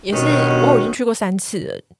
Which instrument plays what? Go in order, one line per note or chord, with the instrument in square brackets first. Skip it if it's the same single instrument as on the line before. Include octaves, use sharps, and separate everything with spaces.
[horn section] G2 D#3 C#4 [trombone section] B2